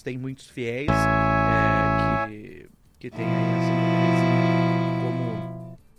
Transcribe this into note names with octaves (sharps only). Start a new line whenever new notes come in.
A1 C#5 E5 G#5
B2 F3 E4